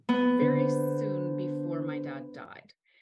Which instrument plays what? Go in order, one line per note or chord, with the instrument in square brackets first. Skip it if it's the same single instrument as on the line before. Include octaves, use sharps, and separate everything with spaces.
[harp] B3
[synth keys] D3 D4 C5